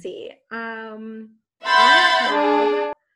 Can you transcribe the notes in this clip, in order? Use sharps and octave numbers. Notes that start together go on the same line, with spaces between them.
E5 F#5 B5 C6 G6 A6
D4 G#4